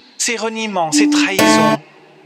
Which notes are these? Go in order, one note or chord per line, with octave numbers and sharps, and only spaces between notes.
D4
A3 D#4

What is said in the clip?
ces reniements, ces trahisons,